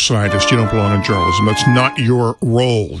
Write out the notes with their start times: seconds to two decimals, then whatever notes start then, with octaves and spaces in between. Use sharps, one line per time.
0.21 G#3 D4 F4 D5
0.63 A3 E4 E5
1.06 B3 F4 C6
1.47 G#3 D4 F4 G#5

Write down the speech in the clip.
scientist. You don't belong in journalism. That's not your role.